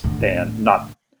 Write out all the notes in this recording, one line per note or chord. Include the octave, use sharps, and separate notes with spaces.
A2 D3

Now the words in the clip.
band, not